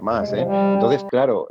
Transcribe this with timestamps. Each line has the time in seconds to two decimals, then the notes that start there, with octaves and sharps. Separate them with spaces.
0.09 F2
0.18 G#3
0.27 C3
0.35 F3
0.44 G3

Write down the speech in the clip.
más. ¿eh? Entonces, claro,